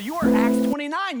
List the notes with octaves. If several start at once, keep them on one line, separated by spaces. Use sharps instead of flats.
A3 C4 E4 B4